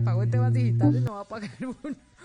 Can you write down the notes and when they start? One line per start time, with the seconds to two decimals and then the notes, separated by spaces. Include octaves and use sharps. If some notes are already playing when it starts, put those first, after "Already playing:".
Already playing: A#2
0.33 A#2
0.83 B2 D4